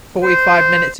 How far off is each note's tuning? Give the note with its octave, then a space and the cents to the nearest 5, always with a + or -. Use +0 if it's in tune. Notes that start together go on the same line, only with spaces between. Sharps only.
C5 -10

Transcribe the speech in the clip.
45 minutes